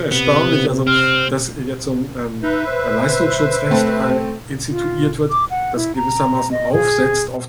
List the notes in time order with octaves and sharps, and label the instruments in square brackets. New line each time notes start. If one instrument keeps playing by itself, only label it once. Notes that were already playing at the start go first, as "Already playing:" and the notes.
[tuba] C3 [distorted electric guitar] B3
[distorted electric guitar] C4 [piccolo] F6
[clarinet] D#4 [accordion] B4 E5
[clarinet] C5
[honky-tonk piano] A3 C4
[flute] F4
D6
F#5
E4
A#5
D#5
G#4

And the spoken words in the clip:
erstaunlich, also dass jetzt so ähm, Leistungsschutzrecht äh, instituiert wird, das gewissermaßen aufsetzt auf